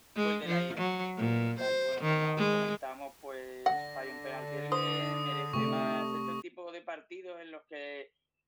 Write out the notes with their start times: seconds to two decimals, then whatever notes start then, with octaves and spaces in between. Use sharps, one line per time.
0.16 G#3
0.46 F3
0.78 F#3
1.17 A#2
1.60 C5
2.02 D#3
2.37 G#3
3.66 D3 D4 F#5 A#6
4.72 C5 D#6
5.53 C3 A3 C#6